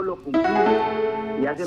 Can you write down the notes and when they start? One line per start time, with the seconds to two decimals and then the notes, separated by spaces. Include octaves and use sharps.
0.34 E4
0.44 F#4
0.56 G#4
0.66 A3 A4